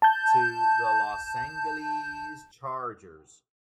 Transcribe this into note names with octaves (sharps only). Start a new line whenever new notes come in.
A5 G6